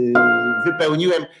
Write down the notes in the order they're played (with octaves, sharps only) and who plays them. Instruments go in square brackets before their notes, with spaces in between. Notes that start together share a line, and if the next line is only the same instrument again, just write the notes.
[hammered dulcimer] F5